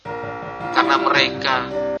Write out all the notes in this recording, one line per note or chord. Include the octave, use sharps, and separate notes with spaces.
A#1 A#4
A#1
A#1
A#1 F4
E4
G3
F4
G3
C2
C2
C2
C3 D4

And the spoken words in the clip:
karena mereka